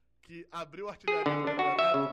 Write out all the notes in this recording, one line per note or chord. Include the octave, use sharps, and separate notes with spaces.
G#4
D3
D4
F#4
E5
C#3